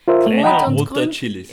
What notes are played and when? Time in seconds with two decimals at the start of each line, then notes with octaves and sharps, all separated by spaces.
0.08 F4 A#4 C5 E5
0.27 A3
0.43 D#5 F#5 G5 A#5 B5
0.67 A2 D3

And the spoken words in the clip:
Kleiner Rot und roter grün, Chilis.